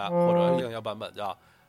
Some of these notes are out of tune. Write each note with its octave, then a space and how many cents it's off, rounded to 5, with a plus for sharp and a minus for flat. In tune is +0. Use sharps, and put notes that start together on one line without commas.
F3 -10